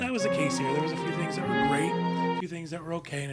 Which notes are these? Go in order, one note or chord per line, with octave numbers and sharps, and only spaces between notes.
C#3 F3 C4 C#5
F3 C4 A#4
D#3 G#3 C4 G4
A#2 G3 C#4 G#4
F3 G#3 C4 A#4